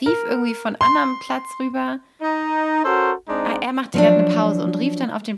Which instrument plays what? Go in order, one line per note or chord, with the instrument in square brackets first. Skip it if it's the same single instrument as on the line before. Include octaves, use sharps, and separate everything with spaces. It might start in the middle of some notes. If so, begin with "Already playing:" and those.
[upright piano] A#4
C6
[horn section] D#4
C#4 F#4 A4 A#4 C5
G#3 C4 D4 D#4
[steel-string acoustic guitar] F3 F#3 D4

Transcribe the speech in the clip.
rief irgendwie von anderem Platz rüber. Ah, Er machte gerade eine Pause und rief dann auf den